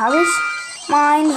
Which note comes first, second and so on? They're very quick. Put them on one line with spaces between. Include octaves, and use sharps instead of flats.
D#6 F6 D7 B6